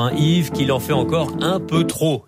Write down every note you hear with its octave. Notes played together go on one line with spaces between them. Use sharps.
F2 E3 A3 F4
F2 E3 A3
F2 E3 A3 E4
F2 E3 A3
E3 A3 C4 E4